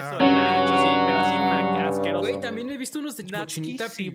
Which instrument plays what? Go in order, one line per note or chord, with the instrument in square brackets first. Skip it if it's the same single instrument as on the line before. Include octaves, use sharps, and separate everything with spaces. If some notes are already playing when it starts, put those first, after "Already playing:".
[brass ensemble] G2 C#3 [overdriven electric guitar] F#3 [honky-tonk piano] C#4 [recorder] F#5